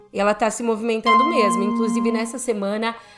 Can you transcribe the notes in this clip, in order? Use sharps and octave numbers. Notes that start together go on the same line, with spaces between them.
A#3 C6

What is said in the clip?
E ela está se movimentando mesmo, inclusive nessa semana